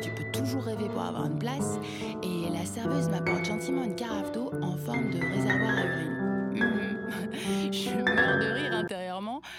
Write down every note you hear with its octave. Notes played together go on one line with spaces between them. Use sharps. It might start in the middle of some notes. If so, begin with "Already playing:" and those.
Already playing: A2 B6
A2
A#3
D3
G#2
A3
G2
E3
F3 C#7
F3
D4
D3
C3 C7
B6
C3
A#6
G#6
C4 A6
G3
A3 G#6
A3
G3
B3
A6
G#6
C#3 G6
F3